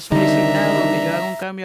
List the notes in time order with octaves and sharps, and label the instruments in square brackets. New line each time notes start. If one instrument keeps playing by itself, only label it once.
[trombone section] C2 D#3 D4 [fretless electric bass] D3 G3 [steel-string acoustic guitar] D#4 [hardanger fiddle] E5 A#5